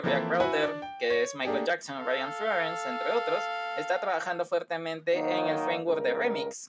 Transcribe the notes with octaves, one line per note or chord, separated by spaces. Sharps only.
E3 F3 A#3 C4 E4 A4
E4 F#4 B4 F#5 G#5
D4 D5
G5
C#5
A3 A#3 D4 G4 G#4
A4 F5
D#3 F#3 A#3 D#4
C#2 G2 A#4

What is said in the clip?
React Router, que es Michael Jackson, Ryan Florence, entre otros, está trabajando fuertemente en el framework de Remix,